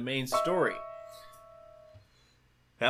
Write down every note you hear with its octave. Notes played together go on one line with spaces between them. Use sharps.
D#5 E5 C#6 E6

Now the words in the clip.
main story. That